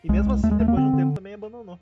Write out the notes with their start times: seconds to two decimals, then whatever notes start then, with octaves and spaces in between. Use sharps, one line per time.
0.09 C2 G#3
0.26 C2
0.43 D#2 A3
0.51 G#3
0.60 D#2 A3
0.68 A#3
0.77 D3 C4
0.93 D3